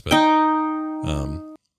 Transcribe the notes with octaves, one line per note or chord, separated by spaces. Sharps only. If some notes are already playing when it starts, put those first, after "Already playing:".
D#4 G5